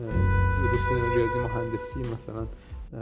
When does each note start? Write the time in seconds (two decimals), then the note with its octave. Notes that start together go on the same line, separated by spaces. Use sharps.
0.11 F1 C2 F#2 B4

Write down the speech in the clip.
درست ریاضی مهندسی مثلا